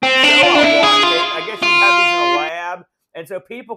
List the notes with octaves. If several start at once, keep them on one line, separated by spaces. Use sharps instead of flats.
C4
D4
F4
D4
E4
G#4
F4
F4